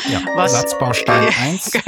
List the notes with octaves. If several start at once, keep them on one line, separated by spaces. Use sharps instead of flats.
C#4
D5 A#5
B4
C5 F5 C#6
A4 D#5
B2 D#4 G#4 A#4 C#6 D6 G6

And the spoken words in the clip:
Ja, was, Satzbaustein 1 genau.